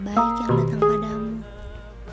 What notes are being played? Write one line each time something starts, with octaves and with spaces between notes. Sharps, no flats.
A#3 A#5 D#6 E6
B2 D#3 G4 B5
G#4 D#6